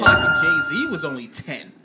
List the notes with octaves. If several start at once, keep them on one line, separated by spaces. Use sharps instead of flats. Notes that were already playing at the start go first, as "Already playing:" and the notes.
F6